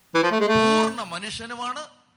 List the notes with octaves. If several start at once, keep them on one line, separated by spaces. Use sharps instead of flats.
E3
F3
A3
G#3
A3